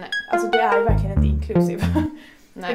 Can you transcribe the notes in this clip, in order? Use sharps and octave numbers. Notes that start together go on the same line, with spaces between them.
G#6
F4
F#5
A#4
G#1
D2
F3
F2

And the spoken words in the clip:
Nej. alltså det är ju verkligen inte inclusive. Det Nej.